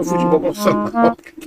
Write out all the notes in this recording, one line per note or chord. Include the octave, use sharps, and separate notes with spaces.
F3
G#3
A#3